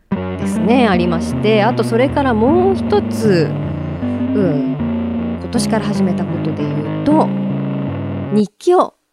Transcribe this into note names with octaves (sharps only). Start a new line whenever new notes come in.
G3
F#2 F#3
G3
F#2 A3
G#3
E2 A#3
C3
B2
E2
G#2 A#3
G#2
D3
F2
G2 B3
B3
C4
D3 C#4
C4
F2 A#3
F2
D3 G#3
G2 G3
E3
G#2 D#3
D3
G#2
D#3
C#3 G3
C#3
G2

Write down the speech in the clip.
ですね、ありまして、あとそれからもう一つ、うん、今年から始めたことで言うと、日記を